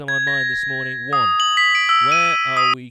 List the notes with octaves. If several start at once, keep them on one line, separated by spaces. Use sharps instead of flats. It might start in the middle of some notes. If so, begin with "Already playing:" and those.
G#6
A#6
D#6
F#7
B6
D7
E6
D#7
D#6